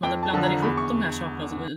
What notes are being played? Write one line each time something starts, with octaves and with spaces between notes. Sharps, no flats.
F2 G5
A5
D3 F3 A5
A#5
E2 B5
C#6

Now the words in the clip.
Man blandar ihop de här sakerna och